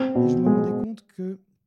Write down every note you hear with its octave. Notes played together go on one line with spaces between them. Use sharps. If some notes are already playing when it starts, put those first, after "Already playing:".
Already playing: C4
B2
G#3